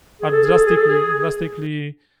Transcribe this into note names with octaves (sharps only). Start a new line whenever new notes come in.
G#4
A4
G#4
A4
G#4
A4
G#4